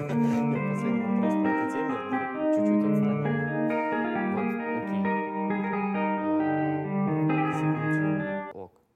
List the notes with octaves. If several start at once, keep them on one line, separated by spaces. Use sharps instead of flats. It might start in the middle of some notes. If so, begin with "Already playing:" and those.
Already playing: D3
A#3
D3
G3 C5
A#3
G3
D#4
C4 A#4
C4
C4 G#4
C4 G4
D#4
G#3
D3
D3
A#3 G#4
D#4
D#4 A#4
A#3 G#4
F4
G3 G4
A#3 G#4
D#4 A#4
G3
D#4 A#4
G3
G3 G#4
A#4
G3 G#4
D#4 A#4
D#4
D3 G4
D3
G3
D#3
C4 G#4
G4
G#4
D#3
D#3 G#4
G3
D4